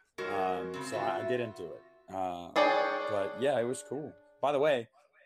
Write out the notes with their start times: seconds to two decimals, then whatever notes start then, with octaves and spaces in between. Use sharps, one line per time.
0.18 F#3 G#3 F#4 A#4
0.74 C#3 C4
0.92 F4 F#4 E5
2.56 D4 G#4 C#5 D5 G5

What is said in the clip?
Um, so I, I didn't do it. Um, but yeah, it was cool. By the way,